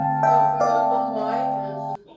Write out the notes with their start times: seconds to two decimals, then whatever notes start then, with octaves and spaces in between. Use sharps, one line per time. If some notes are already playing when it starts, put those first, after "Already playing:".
Already playing: D3 A3 C4 F5 G5 A5
0.23 E5 G5
0.60 D5 F5